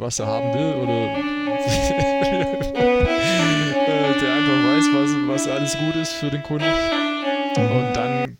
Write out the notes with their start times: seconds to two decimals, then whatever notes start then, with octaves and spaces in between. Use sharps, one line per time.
0.19 C#4
0.83 C#4
1.14 D4
1.47 C#4
2.75 B3
3.07 E4
3.39 D4
3.72 C#4
4.03 D4
5.31 E4
6.60 E4
6.91 D4
7.24 C#4
7.56 B3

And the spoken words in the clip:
was er haben will oder äh, der einfach weiß, was, was alles gut ist für den Kunden. Mhm. Und dann